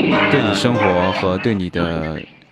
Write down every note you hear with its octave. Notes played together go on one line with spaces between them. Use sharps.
G#2 D#3 G3 D4 D#5
C5